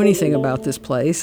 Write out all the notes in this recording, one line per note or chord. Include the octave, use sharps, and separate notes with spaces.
G3
F3
G3
B2
A3